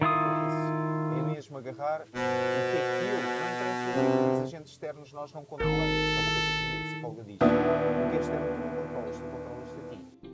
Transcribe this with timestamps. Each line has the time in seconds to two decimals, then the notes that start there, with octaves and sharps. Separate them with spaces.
0.01 D#3 E4 F4 D#6
2.15 B2 C5
3.94 C3 C#4
5.60 G#1 D#3 A4 A#4
7.41 D#2 A#2 B3 D4 E5 D#6